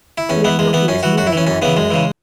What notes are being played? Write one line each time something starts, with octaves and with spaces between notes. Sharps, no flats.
E4
E2 C#4
E3 B3
E2 G#3
E3 B3
F#2 C#4
E3 F#4
F#2 F#4
E4
E3 C#4
F#2 C#4
C#3 E3 B3
F#2 G#3
C#3 E3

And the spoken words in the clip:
siento que es mi legado.